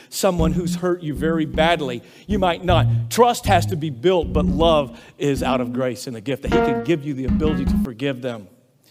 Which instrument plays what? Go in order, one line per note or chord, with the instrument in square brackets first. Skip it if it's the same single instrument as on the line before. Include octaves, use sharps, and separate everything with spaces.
[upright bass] F3
F#3
F3
C#3
A#2
G#2
F#3
F#3
G#3
A#3
B3
G#3
A#3
G#3
G#3
F#3
G#3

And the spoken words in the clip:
someone who's hurt you very badly. You might not. Trust has to be built, but love is out of grace and a gift. That He can give you the ability to forgive them.